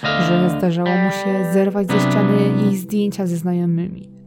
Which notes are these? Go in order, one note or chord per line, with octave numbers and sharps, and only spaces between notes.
D2 D3 D#5 F5
G3
C3 F#3 B3 D4